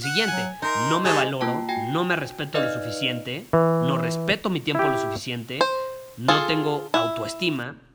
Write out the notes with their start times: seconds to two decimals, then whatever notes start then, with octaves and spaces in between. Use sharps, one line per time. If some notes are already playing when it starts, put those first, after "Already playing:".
0.04 F#5
0.28 F#3 G#5
0.62 D#4 A#4 C6
1.05 F#3 G#3 D#4 G4 A5
1.41 A#3 F4 G5 A5
1.69 F#4 G5 G#5 A#6
2.54 D#4 B4 D5 D#5 F5 F6
3.53 E3
4.75 E4 G4
5.61 C5
6.28 F4 G#4 A4
6.94 E4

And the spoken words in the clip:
siguiente. No me valoro, no me respeto lo suficiente, no respeto mi tiempo lo suficiente, no tengo autoestima